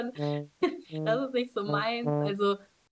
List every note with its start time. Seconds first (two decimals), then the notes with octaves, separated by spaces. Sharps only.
0.18 D3
0.92 D#3
1.67 D3
2.05 D3